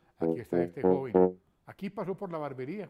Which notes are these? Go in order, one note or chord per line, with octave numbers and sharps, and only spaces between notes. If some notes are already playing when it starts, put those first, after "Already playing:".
E2
F2
F#2
F#2